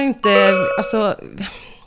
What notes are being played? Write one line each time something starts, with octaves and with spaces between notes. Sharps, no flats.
C#6
B4
C#5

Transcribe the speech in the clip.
inte, alltså